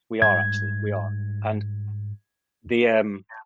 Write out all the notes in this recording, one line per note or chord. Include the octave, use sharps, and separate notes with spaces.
G#2 G3 G#6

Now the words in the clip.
We are actually. We are. And the um,